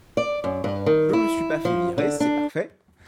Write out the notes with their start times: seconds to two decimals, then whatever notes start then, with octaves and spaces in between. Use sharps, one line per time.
0.17 D5
0.44 F#2
0.64 G2
0.86 D#3
1.13 E4
1.65 F3
1.98 D3
2.20 D4